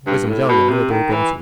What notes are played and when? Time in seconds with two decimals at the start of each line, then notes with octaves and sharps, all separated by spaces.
0.07 G2
0.28 A2
0.49 B2
0.69 C3
0.90 D#3
1.11 E3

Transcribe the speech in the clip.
为什么叫养乐多公主？